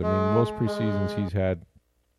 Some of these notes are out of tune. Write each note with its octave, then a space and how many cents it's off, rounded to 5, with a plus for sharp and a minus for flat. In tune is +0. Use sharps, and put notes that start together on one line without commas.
G#3 +40
G#3 -10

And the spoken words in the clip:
I mean, most preseasons he's had